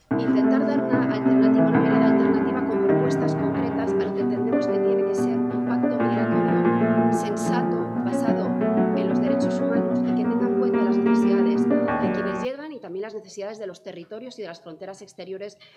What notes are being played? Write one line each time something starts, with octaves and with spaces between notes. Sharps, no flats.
C2
C3
A3
C3
C3
C2
C3
C3
A3
E3
C2
A3
G3
F#2
F#2
F#2
G3
D#3
F#2
D#3
F#2
F#2
F#2
G3
G3
B2
B2
D4
G3
G3
G3
B2
B2
B2
B2
D4
A#2
A3
F3
F3
A#2
A3
A#2
A#2
A3
F3
F3
A#2
B2
C#4
F#3
B2
A3
F#3
C#4
B2
C#4
F#3
C#4
F#3
B2
B2
A#3
G3
G3
A#3
G3
A#3
G3
A#3
B2
D4
D#2
F#3